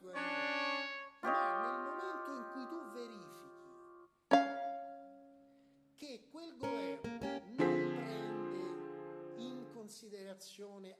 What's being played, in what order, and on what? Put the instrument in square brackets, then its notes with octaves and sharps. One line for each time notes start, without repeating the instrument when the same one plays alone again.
[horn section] C#4 D4 [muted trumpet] C#5
[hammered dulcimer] F4 G4 C#5 D#5
[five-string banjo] C#4 F5
[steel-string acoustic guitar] C#4 A#4
A#3
A#3 C#4 G4
[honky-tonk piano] D3 F3 C4 G#4 B6